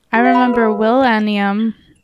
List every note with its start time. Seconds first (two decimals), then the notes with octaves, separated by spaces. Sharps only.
0.16 G4
0.25 F5
0.35 B5
0.44 B4
0.54 A#4